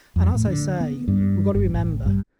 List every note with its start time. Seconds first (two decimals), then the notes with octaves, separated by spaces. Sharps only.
0.16 F2
0.35 A2
0.47 D3
0.80 B3
1.08 G2
1.55 G1
1.74 A1
2.06 G2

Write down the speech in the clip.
And as I say, we've got to remember